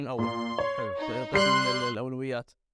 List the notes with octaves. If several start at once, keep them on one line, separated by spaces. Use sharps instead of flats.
A#2 C6
C#5
D#4
G3 C6 F#6 C7